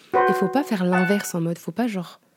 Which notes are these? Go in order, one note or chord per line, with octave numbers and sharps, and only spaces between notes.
F#4 B4 C5
F#5 A5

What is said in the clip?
Et faut pas faire l'inverse en mode, faut pas genre